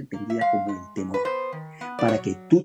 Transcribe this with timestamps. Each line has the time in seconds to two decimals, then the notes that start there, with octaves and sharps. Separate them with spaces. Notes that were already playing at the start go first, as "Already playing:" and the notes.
0.13 A#3
0.30 E5
0.41 G#3 F5
0.69 G#3
0.97 G#2
1.14 B4
1.25 B3 C5
1.52 D#3
1.81 B3
1.99 D5
2.08 F#3 C#5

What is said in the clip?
entendida como el temor. Para que tú